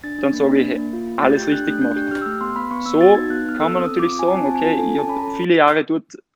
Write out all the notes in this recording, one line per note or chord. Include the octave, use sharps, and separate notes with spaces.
D4 A6
D4
A#3
D4
A#3
A#3
F4
F4
A3 A6
G4 G6
D4 F#6
A3 F#6
D4 G6
G4 G6
G4 F6
E6
A3 F6
B3 C6
B3 B5
B3 C#6
B3 E6
F#4 A6
D#4 G#6
B3 F#6
B3 F6
A4 E6
C4
D#6
C4
F4 D6
F4 G#5
A5
C4 G#5
C4 A5
G#5
F4
A4 G#5
C#4
A5
C#4 B5
A4 A#5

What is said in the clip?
dann sage ich, hey, alles richtig gemacht. So kann man natürlich sagen, okay, ich habe viele Jahre dort